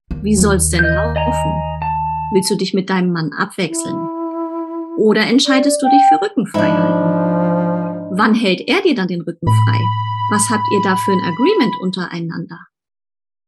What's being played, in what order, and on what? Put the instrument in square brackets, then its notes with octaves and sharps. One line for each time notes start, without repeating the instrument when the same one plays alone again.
[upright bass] D#2
[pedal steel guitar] D#5 G6
D#5 G#5 A#5
A5
[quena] E4
D5
G5
[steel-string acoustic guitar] G#2 [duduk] F3 [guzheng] D4 E4
[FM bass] A2 [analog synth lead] B5